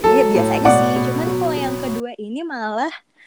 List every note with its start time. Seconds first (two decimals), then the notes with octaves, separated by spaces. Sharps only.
0.04 F#3 A4
0.35 A2
0.65 B2 D5 F#5
0.96 B2
1.26 F#3
1.57 F#3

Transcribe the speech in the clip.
Iya biasa aja Hmm. sih. Cuman kalau yang kedua ini malah